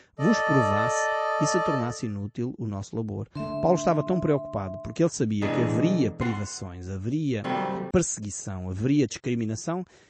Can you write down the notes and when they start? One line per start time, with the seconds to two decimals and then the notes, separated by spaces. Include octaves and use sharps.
0.19 A4 D5 D#5
3.35 D3 A3 E5 C6
5.42 B2 D3 E3 G#3 D4 D#4
6.21 F#5 C6
7.44 C3 D#3 F#3 G3 A3 C4